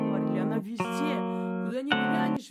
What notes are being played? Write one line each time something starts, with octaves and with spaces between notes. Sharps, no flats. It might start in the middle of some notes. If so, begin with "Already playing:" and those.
Already playing: D#3 A3 C4
F#3 A#3
D3 F#3 A3 C4 F#5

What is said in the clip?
говорили. Она везде. Куда ни глянешь,